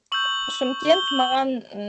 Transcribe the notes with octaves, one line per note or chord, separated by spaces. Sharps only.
C#6 E6 G6 F#7
G7
F#7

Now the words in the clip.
шымкент маған